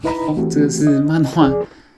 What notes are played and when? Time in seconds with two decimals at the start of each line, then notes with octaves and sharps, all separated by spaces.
0.04 D#4 E4 B4 D#5 A#5 B5
0.37 E3 A3 C4 F#4 G4
0.87 D#5
1.41 F2 G#4 D5